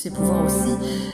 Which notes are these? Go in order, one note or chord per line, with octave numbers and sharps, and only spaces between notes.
D2 C3 G3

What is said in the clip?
c'est pouvoir aussi